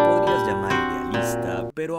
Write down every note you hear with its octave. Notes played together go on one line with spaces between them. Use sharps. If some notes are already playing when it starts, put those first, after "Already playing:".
Already playing: A#2 G3 D4
G3
C4 F#4
A#2